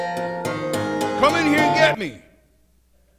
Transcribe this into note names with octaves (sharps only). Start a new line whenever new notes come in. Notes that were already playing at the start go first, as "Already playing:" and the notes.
Already playing: F3 A#4
F2
D#3 C5
G#2 A#4
G#2 G#4
D#3 G4
D3 F4